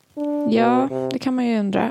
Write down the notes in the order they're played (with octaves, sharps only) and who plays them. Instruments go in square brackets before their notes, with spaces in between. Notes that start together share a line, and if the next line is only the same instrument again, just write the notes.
[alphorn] D4
B2
C3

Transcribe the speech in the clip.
Ja, det kan man ju undra.